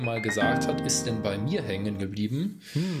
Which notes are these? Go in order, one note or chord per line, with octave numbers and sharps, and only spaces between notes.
D#7
C7
A#6
F2 C3 D#3 A#3 G5 G6